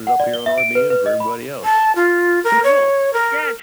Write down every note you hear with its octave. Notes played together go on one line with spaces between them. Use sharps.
F#5
D5
G7
E5
D7
B4
B4
D#5
B5
A5
F4
A#4
C#5
A#4